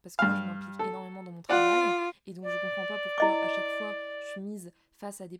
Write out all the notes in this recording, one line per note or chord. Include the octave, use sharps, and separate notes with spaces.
G2 F5
A4
F4 D5 F#5
D5
E4 D#5 D6